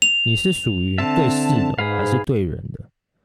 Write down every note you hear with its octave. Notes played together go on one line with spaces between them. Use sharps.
F7
D3 C4 E5 A5
G#2 G#4 B4 F5